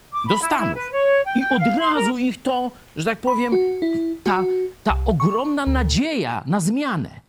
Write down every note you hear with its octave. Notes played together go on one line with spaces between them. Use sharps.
D6
B5
E4
E4
B4
C#5
G5
G5
F5
C6
A#4
B5
F#4
E4
F#4
C2
C#6
D2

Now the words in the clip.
do Stanów i od razu ich to, że tak powiem, ta, ta ogromna nadzieja na zmianę,